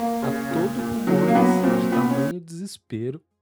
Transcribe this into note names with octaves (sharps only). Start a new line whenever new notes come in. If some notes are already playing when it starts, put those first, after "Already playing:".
Already playing: A#3
C#3
A#2
A#2
F#3
A#3
F#3 B3
A#2 C4
A#2 B3
C#4